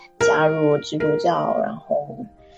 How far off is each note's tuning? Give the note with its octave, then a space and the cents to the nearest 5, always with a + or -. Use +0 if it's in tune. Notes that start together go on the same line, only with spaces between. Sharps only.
A#4 +0
A#4 +10